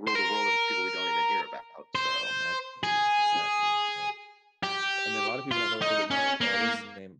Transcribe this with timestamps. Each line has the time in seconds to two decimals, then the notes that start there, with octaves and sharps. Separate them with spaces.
0.08 C5
0.15 A#4
1.95 C5
2.83 G#4
4.63 G4
5.51 F4
5.82 D#4
6.11 C#4
6.41 A#3